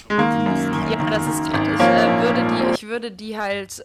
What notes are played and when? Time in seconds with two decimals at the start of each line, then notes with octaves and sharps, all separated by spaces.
0.10 G#3
0.18 D#3 A#3
0.46 F#2
0.72 D#3
1.00 D#3
1.26 D#3
1.54 G#1
1.79 F3 A#3 C#4
2.07 A#1
2.34 A#2
2.61 A#2 C4